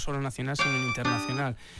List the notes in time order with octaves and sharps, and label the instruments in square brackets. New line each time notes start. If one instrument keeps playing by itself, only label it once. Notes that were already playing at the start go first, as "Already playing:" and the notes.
[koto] C#5 F5 G5 [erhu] D6
[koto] D4 G4 [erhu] D#6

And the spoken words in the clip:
solo nacional sino internacional.